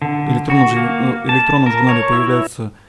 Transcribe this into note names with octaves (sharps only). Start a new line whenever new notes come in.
D3
F#4
A#3
A5
A#4
C#5
E4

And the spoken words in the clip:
электронном, э, электронном журнале появляются